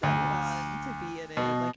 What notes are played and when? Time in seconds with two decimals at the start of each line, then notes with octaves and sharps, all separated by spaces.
0.03 D2
1.37 B2